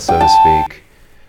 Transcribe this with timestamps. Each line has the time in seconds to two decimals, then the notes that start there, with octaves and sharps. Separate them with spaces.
0.09 G5
0.21 A5